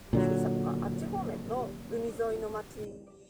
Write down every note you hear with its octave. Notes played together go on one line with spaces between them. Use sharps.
A#2 D3 F#3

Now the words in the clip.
ギリシャとかあっち方面の海沿いの街